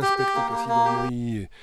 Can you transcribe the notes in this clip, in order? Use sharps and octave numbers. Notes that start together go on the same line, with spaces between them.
G4
G4
A#3
A#3
A#3
G4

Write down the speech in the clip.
aspecto que ha sido muy